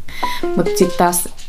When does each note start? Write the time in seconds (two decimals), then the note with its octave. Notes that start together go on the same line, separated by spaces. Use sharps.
0.23 B5
0.43 F4
0.66 G#4
0.82 C5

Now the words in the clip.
Mutta sitten taas